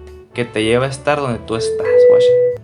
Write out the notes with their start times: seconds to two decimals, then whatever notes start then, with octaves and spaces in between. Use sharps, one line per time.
1.55 A4
1.85 B4